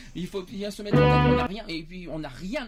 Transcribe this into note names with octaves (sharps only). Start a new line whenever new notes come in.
D2 B3